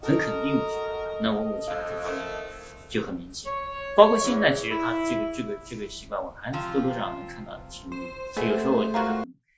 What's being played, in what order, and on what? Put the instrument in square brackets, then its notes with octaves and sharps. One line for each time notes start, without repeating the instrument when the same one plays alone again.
[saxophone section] F#4 A#4 [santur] A4 [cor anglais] D#5
[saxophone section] F2 [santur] F5 E6
[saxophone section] F2 D#3 A3
C#5
E2
E4
[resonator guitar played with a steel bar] C3 F3 F4
[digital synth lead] C5
[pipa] B2 [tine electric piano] A3 [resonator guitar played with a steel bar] G#4
[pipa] A#3 F4 F#4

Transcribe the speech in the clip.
很肯定的去表达。那我母亲这方面就很明显，包括现在其实他这个这个这个习惯，我还是多多少少能看到其中的影子。所以有时候我觉得很